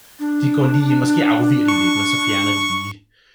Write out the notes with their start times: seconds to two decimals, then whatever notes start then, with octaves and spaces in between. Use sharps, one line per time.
0.19 D4
1.68 C#6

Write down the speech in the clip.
de går lige ind, måske afviger de lidt, men så fjerner de lige